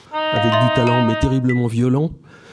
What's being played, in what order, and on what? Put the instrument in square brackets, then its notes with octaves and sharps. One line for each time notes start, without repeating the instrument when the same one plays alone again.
[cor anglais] D#4
[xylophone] F5
E5 C6
A#5
B6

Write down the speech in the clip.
avec du talent mais terriblement violent.